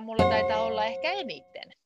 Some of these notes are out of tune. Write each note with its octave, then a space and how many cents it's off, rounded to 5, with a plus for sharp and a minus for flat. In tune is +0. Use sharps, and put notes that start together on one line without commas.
C5 +35 F#5 -35